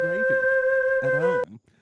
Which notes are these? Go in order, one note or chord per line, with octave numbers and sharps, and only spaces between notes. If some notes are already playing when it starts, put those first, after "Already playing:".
Already playing: C5
C5
B4